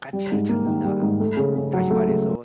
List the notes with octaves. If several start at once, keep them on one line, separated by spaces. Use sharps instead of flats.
G3
G#2
A#3
D#3
G3
G#2
A3
C#3
C#3
F#3
A3
C#3